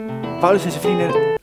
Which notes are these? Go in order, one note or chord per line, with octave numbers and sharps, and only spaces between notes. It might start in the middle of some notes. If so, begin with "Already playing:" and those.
Already playing: A3
C3
E2 E4
C#3
E3
E2
C4 G#4
C#3
C5
E3 A4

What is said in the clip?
Paulus en zijn vrienden